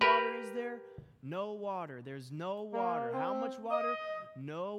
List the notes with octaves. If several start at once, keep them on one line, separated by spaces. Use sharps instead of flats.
G4 A#4 B4 B5
A#3
C4
D#5